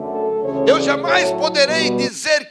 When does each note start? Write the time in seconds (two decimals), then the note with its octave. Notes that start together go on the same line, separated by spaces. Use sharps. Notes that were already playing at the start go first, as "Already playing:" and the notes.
Already playing: F#2 D3 A3
0.12 A4
0.43 D2 C#3 E3 A3 C#5
0.74 D5
1.04 A2 F#3 A3 C#5
1.67 B2 G3 B4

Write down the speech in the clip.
Eu jamais poderei dizer